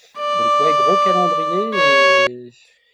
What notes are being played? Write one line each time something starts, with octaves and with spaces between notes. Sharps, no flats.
D5
C#5